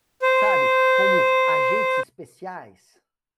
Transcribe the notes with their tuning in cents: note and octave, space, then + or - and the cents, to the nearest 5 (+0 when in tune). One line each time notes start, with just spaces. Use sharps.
C5 -10